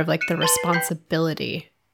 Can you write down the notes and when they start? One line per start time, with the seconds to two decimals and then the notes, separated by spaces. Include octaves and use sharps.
0.21 F#6 C#7 D#7 E7
0.42 B4 A5 C6 A6
0.57 C7
0.73 G5 B5 G6 B6 C7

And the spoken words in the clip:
of like the responsibility